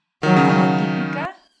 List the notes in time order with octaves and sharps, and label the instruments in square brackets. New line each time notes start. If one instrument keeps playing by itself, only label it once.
[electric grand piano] D#3 [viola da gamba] F#3
[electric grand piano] C#3
C#3